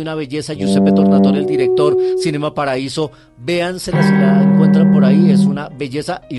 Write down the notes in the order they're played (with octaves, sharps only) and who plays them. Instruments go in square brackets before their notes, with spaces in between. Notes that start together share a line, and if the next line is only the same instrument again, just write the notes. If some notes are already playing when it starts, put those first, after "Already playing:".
[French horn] G2
F#4
[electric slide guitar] D#3 F#3 G3 G4 C#5